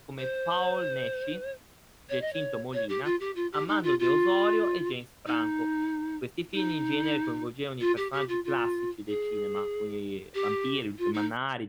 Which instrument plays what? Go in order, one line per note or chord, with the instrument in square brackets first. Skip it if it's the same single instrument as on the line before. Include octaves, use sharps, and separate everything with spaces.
[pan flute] C5
C#5
D#5
C#5
C#5
G4
F4
G4
F4
G4
D#4
F4
F4
D#4
D#4
F4
G4
G4
F4
F4
G#4
G4
F4
D#4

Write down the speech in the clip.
come Paul Naschy, Giacinto Molina, Armando de Osorio e James Franco. Questi film in genere coinvolgevano i personaggi classici del cinema, come vampiri, lupi mannari,